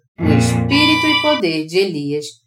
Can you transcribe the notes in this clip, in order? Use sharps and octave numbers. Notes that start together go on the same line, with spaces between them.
F2 A#2
B5 D6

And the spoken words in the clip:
no espírito e poder de Elias,